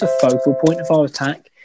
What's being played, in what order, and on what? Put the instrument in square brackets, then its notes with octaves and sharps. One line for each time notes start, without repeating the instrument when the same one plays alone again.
[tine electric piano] C5 E5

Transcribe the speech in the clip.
the focal point of our attack.